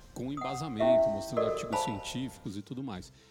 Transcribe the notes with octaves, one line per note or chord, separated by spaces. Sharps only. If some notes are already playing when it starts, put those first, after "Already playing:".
F#5 D#6
C#4 E4 G4 E5 F5
F#4 G4 A4 A#4 D5 D#5
C5 F5 G#5 A5 B5